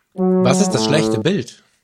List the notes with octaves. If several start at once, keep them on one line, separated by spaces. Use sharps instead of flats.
F#3
A2